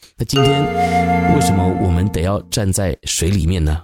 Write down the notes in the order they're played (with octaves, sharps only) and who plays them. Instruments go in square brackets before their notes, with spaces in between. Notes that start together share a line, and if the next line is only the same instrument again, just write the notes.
[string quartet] F2 A#3 A4 [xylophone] G#4 [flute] F5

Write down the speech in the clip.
那今天为什么我们得要站在水里面呢？